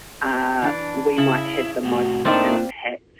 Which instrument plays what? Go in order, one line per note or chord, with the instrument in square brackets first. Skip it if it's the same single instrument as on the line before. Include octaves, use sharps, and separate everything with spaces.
[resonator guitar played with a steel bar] E3 D4
[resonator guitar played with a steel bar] C#3 [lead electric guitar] E4
[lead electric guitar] A2 C3 [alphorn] F#4
[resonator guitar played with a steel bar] A2 A3 D#4 [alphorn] A#3 [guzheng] C4 F4 D5 [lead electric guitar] D4